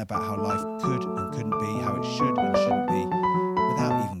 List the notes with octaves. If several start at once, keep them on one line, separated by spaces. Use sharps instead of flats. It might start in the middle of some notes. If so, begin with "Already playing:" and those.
A3 D6
A3
E6
A3
F#3 D6
A3
E6
D3
A3 D6
B2
D6
A3
B3 C#6
G3 F#5
D5
B3 F#5
F#3 A5
F#3 A5
B5
F#3
A3 B5
B2
A5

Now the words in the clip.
about how life could and couldn't be, how it should and shouldn't be without even